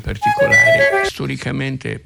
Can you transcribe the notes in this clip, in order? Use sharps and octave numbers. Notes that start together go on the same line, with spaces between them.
G#5
C#5
B6
E5
C#5
G4